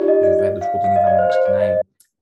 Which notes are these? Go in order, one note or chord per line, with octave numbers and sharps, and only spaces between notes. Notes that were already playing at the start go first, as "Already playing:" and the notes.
Already playing: D#4 F4 G4 D5
D#5
D5
D5
F5
F5
D#5
D5
C5
C5
D5
D#5